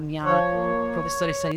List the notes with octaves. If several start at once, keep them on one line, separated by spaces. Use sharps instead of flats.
F3 C#5
A#3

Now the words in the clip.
mia professoressa di